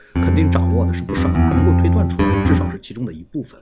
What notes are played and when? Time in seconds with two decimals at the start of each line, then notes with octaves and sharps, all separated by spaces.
0.16 F2
1.09 G2
1.17 F2
1.35 E2
1.52 F2
2.19 G2
2.33 G2
2.45 F2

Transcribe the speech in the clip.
肯定掌握的是不少的，他能够推断出来，至少是其中的一部分。